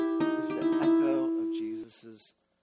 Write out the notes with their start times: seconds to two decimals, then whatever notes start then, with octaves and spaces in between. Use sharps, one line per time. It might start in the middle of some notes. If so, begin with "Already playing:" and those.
Already playing: E4 G4
0.20 D#4
0.50 G4
0.61 E4
0.72 D#4
0.83 E4